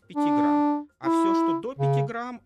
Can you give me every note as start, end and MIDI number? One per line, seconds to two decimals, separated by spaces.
0.15 0.78 62
1.05 1.57 64
1.79 2.03 49